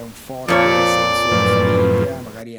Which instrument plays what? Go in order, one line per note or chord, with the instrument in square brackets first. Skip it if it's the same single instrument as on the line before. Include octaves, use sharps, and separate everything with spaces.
[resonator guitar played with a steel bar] F2 A#2 C#5 [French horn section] F3 [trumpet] D5
[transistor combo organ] F#2 A2 F3 [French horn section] B4